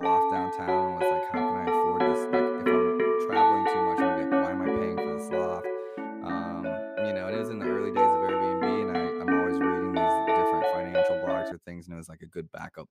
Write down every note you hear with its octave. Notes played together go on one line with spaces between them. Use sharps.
C#4 A4 F#5 A5
C#4 A4 F#5 A5
F#4 C#5 F#5 A5
F#4 C#5 F#5 A5
B3 A4 F#5 A5
B3 A4 F#5 A5
B3 F#4 A4 C#5 F#5
B3 F#4 A4 C#5 F#5
B3 F#4 A4
B3 F#4 A4
E4 A4 F#5 A5
E4 A4 F#5 A5
C#4 E4 C#5 F#5
C#4 E4 C#5 F#5
A3 F#4 A4 F#5
A3 F#4 A4 F#5
F#4 A4 C#5 F#5
F#4 A4 C#5 F#5
A3 C#4 E4
A3 C#4 E4
E4 C#5 E5
E4 C#5 E5
B3 F#4 A4
B3 F#4 A4
E4 B4 A5
E4 B4 A5
B3 A4 F#5
B3 A4 F#5
C#4 E4 A4
C#4 E4 A4
E4 A4 E5 A5
E4 A4 E5 A5
E4 C#5 F#5
E4 C#5 F#5
C#4 E4 C#5 E5